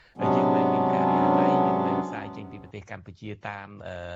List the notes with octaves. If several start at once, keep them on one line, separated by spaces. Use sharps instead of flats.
C3 F#3 G#3 B3 C#4 D4